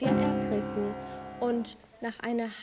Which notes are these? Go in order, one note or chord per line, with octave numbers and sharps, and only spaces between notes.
D2 G#2 C#3 C4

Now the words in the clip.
wir ergriffen und nach einer